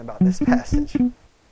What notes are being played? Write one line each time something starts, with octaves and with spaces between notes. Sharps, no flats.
F#3
D4
B3
D4
D4
B3